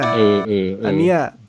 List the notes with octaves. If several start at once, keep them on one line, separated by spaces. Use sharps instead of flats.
E4 D5 F#5
E4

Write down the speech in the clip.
เออเออเออันเนี้ย